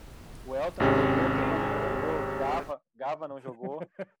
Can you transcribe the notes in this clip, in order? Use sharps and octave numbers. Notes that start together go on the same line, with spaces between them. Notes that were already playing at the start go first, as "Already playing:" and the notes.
G#1 C3 C#4 G#4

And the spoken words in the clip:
O Elton não jogou, Ferrugem não show, jogou, né? Gava, Gava não jogou.